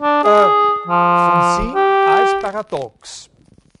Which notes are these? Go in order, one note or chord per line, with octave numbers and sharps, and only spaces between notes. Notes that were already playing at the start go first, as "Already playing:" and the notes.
D4
G#4
F3
G4